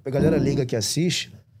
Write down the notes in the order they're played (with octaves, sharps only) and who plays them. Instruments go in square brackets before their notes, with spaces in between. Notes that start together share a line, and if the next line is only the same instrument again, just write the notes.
[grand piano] G#1 G2 F3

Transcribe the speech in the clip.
A galera liga que assiste,